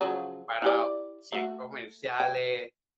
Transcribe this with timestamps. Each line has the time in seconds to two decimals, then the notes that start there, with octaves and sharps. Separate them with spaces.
0.01 C#3 F3 F#3
0.62 E4 G4 D5
1.32 A3 F#4
2.20 G5